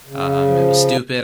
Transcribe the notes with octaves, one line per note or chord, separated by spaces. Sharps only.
C#3
F3